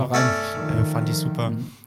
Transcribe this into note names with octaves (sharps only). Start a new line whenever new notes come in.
A3 C#4 D5
D#3 F3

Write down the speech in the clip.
Bahrain. Äh, fand ich super. Mhm.